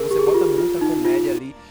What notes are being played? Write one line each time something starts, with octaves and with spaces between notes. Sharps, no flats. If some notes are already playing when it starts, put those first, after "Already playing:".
Already playing: G#4 A#4
G4
G#4
G4
F4
F4
D#4
F4